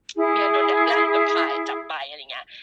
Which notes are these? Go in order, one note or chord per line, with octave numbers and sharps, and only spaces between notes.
E4 G#4